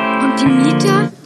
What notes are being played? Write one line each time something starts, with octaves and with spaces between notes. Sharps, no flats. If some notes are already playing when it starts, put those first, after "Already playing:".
Already playing: A3 C#4 E4 G4 C5
D3 F3 A#3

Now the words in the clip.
Und die Mieter?